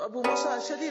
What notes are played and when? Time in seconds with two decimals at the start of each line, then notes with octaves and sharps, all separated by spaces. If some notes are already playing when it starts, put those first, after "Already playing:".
0.24 B3 C#4 G4 B4 D5 F#5 A#5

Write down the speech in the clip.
ابو مساشری